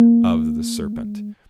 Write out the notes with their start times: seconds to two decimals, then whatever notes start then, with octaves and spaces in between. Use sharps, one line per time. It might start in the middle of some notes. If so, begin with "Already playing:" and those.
Already playing: A#3
0.82 G#3
0.93 A#3
1.04 G#3